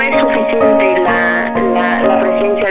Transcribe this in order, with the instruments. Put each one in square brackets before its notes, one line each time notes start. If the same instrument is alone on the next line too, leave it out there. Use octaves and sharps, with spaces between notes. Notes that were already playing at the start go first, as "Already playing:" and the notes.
Already playing: [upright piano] A#3 G#4 [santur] A#4 C#5
[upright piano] C#4 [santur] D#5
[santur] C#5
[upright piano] C#4 [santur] D#5
[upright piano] A#3 [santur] C#5
[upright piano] A#3 [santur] C5
[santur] C5
[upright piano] C#4 [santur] D#5
[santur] C#5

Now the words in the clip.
es suficiente la, la, presencia